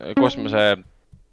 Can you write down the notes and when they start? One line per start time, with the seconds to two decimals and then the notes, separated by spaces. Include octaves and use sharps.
0.17 C#4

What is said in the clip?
kosmose